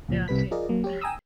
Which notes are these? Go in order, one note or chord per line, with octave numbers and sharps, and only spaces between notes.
C#2 A#2 F3
C2 C3 G3 B4 B6
F4 G#4 A#4 D5 D#5
F#3 A#3
G4 C#5
G5 G#5 A#5 D#6 E6